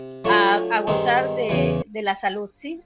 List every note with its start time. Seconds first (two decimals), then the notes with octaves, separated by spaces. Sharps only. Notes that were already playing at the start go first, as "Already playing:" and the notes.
Already playing: C3
0.25 F#3 A3 D4 F4
0.87 G2 D#3 G#3 C4 D#4
1.49 E2 C#3 E3